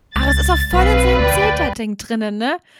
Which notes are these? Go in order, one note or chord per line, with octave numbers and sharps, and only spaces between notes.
C#2 A6
B1 C4 B4 F5
D2 D5 G5